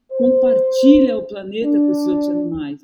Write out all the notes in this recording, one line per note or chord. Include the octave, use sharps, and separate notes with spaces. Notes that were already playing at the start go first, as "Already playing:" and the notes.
C5
D4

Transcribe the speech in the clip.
compartilha o planeta com esses outros animais.